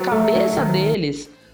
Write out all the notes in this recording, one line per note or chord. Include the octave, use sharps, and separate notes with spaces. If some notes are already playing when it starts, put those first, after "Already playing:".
Already playing: F#3
A3
F#3
D#3